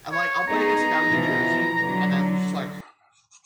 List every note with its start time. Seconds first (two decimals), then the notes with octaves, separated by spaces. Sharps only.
0.12 C#5
0.48 B3 D#4 G#4 A#5
1.09 B2 E3 F3
1.82 D3 F#3